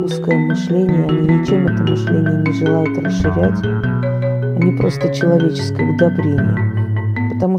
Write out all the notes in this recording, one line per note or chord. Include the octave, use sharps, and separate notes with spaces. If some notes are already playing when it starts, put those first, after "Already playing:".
Already playing: E3 F#4
B4
B3
F#3
B4
D#3 B3
E3 F#4
F#3
E3 B3
C#3 F#4
A2 F#3
F#4
F#3
F#3
C#4
G#4
C#4
F#3
E2
F#2 F#3
G#2 F#3
A2 G#4
B2 F#3
C#5
C#5
G#4
C#4
C#3 C#4
C#5
F#3
G#4
G#2
B3
F#3
G#2
A2 F#3
G#2
G#2
G#2
B3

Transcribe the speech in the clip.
узкое мышление, они ничем это мышление не желают расширять. Они просто человеческое удобрение. Потому